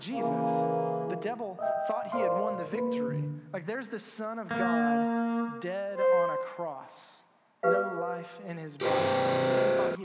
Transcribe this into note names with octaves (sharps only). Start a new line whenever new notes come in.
C#3 E3 A#3
D#5 E5 G5
A#4 C5 D5 F5 C6
A#3 B4
D3
A#3
C5
G4 B4 F5
G4 B4 C5 G5